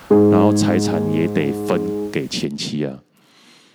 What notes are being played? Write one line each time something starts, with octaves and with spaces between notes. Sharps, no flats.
G#2 G#4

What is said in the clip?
然后财产也得分给前妻啊，